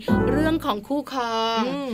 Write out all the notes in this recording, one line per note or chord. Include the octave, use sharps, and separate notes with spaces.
A1 A2 F#3 B4
A4